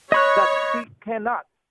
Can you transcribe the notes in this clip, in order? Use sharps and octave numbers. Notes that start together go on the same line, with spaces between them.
C#5 D#5 B5 F#6